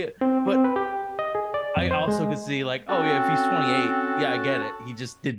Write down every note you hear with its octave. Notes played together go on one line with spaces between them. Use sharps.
C4
C4
B4
G4
D#5
G#4
D5
F2
C5
G#3
C4 C#4 F#4 A4